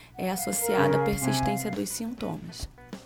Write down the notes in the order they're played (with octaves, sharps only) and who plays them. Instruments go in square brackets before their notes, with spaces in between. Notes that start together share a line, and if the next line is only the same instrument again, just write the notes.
[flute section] F#5
F5
A#4
[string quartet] C#3 [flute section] G#5
[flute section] F5
[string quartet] C3 [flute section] G#5
[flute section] F5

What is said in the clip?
é, associado à persistência dos sintomas.